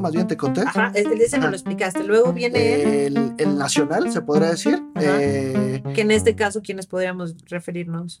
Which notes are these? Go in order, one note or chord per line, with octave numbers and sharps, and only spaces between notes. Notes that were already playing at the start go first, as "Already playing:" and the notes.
Already playing: A#2
A3
C4
G3
D#4
C4
G3
D#4
F3
G#2
A3
A#3
G3
D4
A#3
G3
D4
F3
G#2
G#3
C#3
F#2